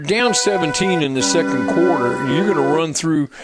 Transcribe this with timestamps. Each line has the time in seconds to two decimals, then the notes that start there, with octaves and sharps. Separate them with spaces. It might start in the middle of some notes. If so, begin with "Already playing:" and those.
0.18 B4 F#5
1.20 G3 C#4 B4
2.28 F4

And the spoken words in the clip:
down 17 in the second quarter, you're going to run through